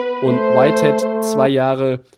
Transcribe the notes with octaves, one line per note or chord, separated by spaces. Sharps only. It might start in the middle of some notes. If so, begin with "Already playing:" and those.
Already playing: B3 B4
A3 C5
A3